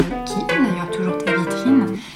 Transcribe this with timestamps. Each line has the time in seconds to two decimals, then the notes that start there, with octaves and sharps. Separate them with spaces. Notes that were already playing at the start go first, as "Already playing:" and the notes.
0.11 B3
0.30 G#4
0.49 F3 B4 C#5
0.68 F3
0.88 A3
1.08 D4
1.27 E4 A#4 C5
1.47 G3
1.66 A2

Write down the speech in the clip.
qui est d'ailleurs toujours ta vitrine.